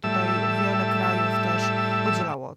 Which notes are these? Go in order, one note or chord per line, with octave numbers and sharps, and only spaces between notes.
A2 G3 E5 A5 E6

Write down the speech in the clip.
tutaj wiele krajów też podzielało